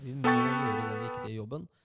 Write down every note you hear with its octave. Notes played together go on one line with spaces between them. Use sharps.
B3 A4 B4 G5 C#6 A6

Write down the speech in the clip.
Vi må gjøre den viktige jobben,